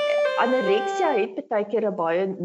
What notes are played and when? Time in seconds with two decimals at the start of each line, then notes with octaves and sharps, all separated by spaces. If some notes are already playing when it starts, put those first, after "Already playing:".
Already playing: D5
0.25 C5
0.67 G4